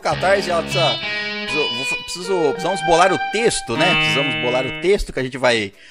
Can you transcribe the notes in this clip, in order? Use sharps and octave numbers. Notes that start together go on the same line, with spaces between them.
C#2
E4
G#3
B4
A#4
G5
D#3